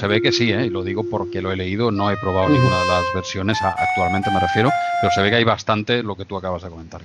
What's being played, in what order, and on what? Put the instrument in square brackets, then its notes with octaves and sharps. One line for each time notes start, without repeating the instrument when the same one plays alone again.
[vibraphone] F4
[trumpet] D#5
C5
[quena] A5
F#5
G5
F5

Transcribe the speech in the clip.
se ve que sí, ¿eh? Y lo digo porque lo he leído, no he probado ninguna de las versiones, a- actualmente me refiero, pero se ve que hay bastante, lo que tú acabas de comentar,